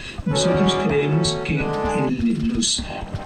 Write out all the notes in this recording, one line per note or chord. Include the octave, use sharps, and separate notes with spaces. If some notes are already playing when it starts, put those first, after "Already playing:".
B4
E2 B2 F#3 C#4 A4
D5
D5
E5
B2 F#3 A3 C#4
D3 G#3 D4 B4
G#4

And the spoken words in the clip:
Nosotros creemos que los